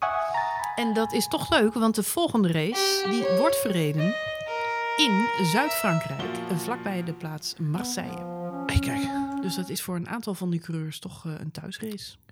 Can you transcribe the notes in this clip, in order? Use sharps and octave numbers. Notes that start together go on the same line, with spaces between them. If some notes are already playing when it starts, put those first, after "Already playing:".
E5 F#5 G#5 C#6 D#6
A#5 A6
G#5 B5
G4
C#5
D#5
A#4
E5
A#2 F3 F4 F#4 G7
B3
F3
C#4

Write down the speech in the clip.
Ja. En dat is toch leuk, want de volgende race die wordt verreden in Zuid-Frankrijk, uh, vlakbij de plaats Marseille. Hey, kijk. Dus dat is voor een aantal van die coureurs toch uh, een thuisrace.